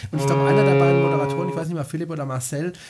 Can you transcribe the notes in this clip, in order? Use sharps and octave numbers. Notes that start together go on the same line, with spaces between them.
C#3